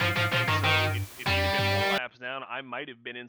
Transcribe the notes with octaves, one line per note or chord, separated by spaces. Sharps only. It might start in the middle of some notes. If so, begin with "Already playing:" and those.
G2 F3
G#2 F3
A#2 F3
G2 D#3
D#3
F2 G3
G2